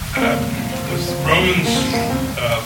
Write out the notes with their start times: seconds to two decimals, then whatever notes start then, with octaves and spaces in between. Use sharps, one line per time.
0.17 C4
0.21 A#3 C#4
0.38 G#3
0.55 C2
0.72 C4
0.90 F3
1.08 C4
1.25 D#2
1.41 F#3
1.58 D#2
1.66 A#3
1.76 D#2 C4
1.93 D#2 A#3
2.10 C#3 C4